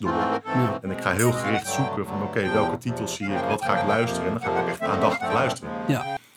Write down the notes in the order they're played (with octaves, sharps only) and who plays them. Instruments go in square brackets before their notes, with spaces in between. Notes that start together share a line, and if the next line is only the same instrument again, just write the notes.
[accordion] G#2 E3 A3 C4 F4
F4
A#4
G#2 E3 A3 C4 A4
B2 G#3 C4
B2 G#3 C4 D#5
D#5
F5
F#5
G2 D3 F#3 A3 G5
G2 D3 F#3 A3
E2 C3 F3 G5
E2 C3 F3
F#2 C#3 F3 A#3 F5
G5
G#5
F#2 C#3 F3 A#3 G5
G5
G5
F2 C3 F3 A#3
F2 C3 F3 A#3 F#5
F#5
F5
F#2 D3 F3 A3 C4 E5
D#5
E5
F5
F#2 D3 F3 A3 C4 F#5
G5
F#5
D#2 C#3 F3 G#3
C#3 G5